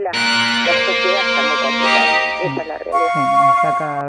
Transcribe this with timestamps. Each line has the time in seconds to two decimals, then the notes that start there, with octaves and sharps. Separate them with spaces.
0.14 A#2 A#4 F#6
0.65 A#3 C5
1.80 D#4 G4
2.93 F5 C#6